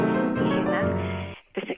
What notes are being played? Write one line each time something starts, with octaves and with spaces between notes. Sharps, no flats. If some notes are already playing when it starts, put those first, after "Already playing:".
Already playing: C3 D#3 F#3 A3
C5
C3 D#3 F#3 A3 C5
C#5
D5
F#2 C#3 F3 A#3